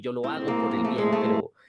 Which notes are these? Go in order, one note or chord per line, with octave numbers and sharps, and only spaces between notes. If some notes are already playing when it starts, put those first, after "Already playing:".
A2 C4
G#3
A#3
F3
A#3
A2
A3
A2 G#3
G#3 A3